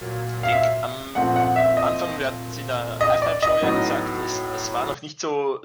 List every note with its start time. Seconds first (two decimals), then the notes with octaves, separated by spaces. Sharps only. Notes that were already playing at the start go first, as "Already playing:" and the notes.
Already playing: A#2 F#3
0.43 F5
0.52 E5
1.15 A#2 F3 A3 C4 F#5
1.36 F#5
1.56 E5
1.77 D#5
3.01 D#5
3.22 D5
3.42 D#5
3.62 A2 F#3 B3 D#4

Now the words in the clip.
ich denke, am Anfang, wir hatten es in der Halftime-Show ja gesagt, es, es war noch nicht so,